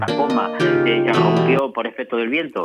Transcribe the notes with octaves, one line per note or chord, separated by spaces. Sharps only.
A#3 D4
D#5
C#3 D#4 F4 G4
B2 E3 A3 B3
G3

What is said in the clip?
Tacoma, eh, que rompió por efecto del viento?